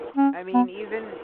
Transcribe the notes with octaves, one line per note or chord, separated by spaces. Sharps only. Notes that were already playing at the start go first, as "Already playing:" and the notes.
C#4
B3